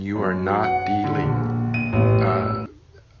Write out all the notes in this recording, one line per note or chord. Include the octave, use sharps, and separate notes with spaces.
F#2
F#5
D3
A#1
D#7
A1
E6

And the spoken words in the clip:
you are not dealing uh,